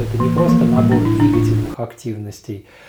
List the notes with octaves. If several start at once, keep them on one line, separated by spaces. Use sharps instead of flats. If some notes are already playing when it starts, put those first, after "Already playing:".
Already playing: A2
E3 A#3
E3
F3 A#3
A2 G3
D4
A2 E4
D4
A2 F4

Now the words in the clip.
это не просто набор двигательных активностей,